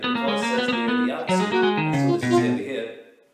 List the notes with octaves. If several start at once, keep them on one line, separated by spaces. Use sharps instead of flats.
B3
A#3
G#3 A#4
A#3
B4
B3
B3
A#3
B3
B4
F#3 C#5
G#3 G#4
A#3 F#4
G#3
D#3
C#3
F4
B2
F4
B2